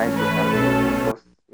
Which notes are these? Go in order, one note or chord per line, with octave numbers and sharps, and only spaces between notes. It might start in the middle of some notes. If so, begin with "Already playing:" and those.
Already playing: G#2 E3 A3 C#4
B4
B1 B2 A3 C#4 A4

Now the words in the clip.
a disfrutar de, estos